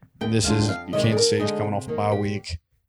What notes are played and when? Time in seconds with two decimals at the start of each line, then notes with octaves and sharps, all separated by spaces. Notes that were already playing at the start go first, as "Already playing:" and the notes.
0.21 D#2 G5
0.44 D3 G#3 D4 F4 F5
0.61 G5
0.68 F2 F5
0.93 C3 D#3 G#3 D#5
1.04 D5
1.12 G#4
1.16 D2 A#4
1.40 D3 G#3 D#4 G#4
1.64 C3
1.88 D#3 A#3
2.11 A#2 G4